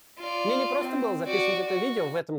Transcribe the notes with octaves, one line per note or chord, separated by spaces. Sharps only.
F4 D5
C4
F#4 D5
F#4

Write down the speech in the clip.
Мне не просто было записывать это видео в этом